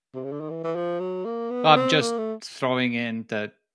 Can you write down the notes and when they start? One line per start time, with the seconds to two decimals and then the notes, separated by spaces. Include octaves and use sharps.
0.15 C3
0.24 C#3
0.32 D3
0.41 D#3
0.50 E3
0.64 E3
0.76 F3
1.00 F#3
1.25 A#3
1.50 B3
1.68 B3
1.76 C4
2.00 A#3
2.18 A3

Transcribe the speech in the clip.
I'm just throwing in that